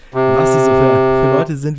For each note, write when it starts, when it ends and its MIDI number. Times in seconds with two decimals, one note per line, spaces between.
0.14 1.40 48